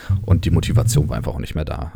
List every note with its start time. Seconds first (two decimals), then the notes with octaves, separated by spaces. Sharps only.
0.09 G2
0.31 G2
0.52 G#2
0.67 G#2
0.73 A#2
0.95 D3